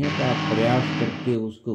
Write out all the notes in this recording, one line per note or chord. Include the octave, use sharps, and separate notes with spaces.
G2 D#3